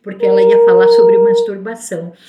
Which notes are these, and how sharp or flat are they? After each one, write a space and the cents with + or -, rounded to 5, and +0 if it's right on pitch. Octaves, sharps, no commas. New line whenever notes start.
A#4 +0